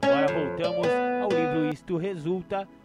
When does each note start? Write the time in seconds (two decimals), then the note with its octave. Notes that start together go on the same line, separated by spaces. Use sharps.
0.03 C#4
0.28 F2
0.64 D5
0.83 B3
1.30 B3